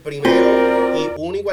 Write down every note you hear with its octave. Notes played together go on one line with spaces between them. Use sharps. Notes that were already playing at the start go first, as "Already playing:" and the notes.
C4 F4 F#4 A#4 D5